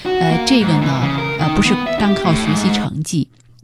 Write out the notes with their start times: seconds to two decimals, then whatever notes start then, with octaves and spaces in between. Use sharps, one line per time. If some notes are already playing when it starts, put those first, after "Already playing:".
0.06 F#4
0.30 A#3
0.61 G#2
0.82 E3
1.02 C#3
1.18 A#4
1.40 D#3
1.65 B3
1.87 E5
1.99 G4
2.25 A2
2.44 G#2